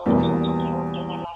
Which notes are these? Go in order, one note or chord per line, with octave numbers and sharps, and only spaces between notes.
E2 B2 G3 A#3